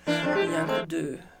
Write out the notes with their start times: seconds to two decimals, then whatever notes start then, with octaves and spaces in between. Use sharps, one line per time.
0.07 E3 A#3 D4
0.23 F2 D4
0.34 G#3 G4
0.46 A#2
0.66 G#3 A3 C4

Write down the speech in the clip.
où il y a un groupe de,